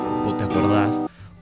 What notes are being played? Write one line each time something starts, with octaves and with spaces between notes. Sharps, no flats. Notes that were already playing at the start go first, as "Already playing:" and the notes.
Already playing: B2 G3 D#4 A4
G3 B3 D#4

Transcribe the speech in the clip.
vos te acordás,